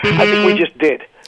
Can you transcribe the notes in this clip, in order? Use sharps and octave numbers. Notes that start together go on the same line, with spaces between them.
G#3
E3
G#3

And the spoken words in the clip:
I think we just did.